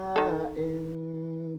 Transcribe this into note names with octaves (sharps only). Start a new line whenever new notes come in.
D#3 A4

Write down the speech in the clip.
إن